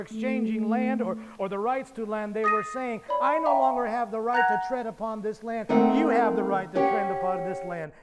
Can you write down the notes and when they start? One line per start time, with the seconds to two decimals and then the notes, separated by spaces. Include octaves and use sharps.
0.12 A3
2.44 D#6 A6 A#6 C7 D#7
3.08 C#5 D5 B5
3.46 E5 F5 G5 G#5 A#5 C#6
4.33 F#5 A#5 F#6 G#6 A#6 F7
5.69 D#3 A3 A#3 C4 F#5
6.75 C#4 G4 C#5 F#5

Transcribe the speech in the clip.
exchanging land or, or the rights to land, they were saying, I no longer have the right to tread upon this land. You have the right to tread upon this land.